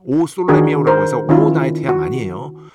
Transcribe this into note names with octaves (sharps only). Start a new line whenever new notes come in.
D#3 D4 F#4 G#4 A#4
A#4 C5
D#3 C#4 E4 F4
F#4